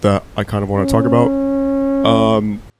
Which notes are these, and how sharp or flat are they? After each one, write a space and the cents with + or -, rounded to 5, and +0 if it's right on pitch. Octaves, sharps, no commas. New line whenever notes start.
C#4 -20